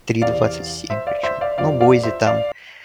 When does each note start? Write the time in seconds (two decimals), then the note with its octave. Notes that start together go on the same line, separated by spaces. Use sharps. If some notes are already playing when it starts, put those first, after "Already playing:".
0.22 E2 C3 E3 D5 F5
0.90 C5 E5
1.07 D5 F5
1.23 C5 E5
1.41 D5 F5
1.58 F2 C3 F3 D5 F5
1.81 D5 F5
2.03 C5 E5
2.26 D5 F5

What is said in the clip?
3-27 причем. Ну, Бойзи там